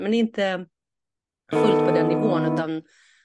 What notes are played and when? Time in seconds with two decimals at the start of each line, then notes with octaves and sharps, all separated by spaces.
1.53 D#3 B3 A4
2.42 E4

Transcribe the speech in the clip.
men inte fullt på den nivån, utan